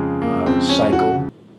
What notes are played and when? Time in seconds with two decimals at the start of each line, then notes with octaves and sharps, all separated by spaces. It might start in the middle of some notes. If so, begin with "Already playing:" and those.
Already playing: F2 C#3 G#3
0.22 A#3
0.45 F2 C#3 G#3 C4
0.69 C#4
0.93 F#4